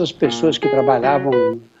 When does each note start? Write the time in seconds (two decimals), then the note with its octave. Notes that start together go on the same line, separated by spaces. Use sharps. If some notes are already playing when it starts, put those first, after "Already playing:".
0.24 A#2
0.63 G#4
1.04 F#3
1.32 B4